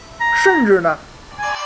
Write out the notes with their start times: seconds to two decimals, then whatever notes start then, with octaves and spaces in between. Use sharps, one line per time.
0.21 A#5
1.39 G#5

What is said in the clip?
甚至呢，